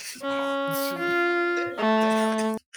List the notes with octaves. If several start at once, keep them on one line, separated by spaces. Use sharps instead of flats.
C#4
F4
A3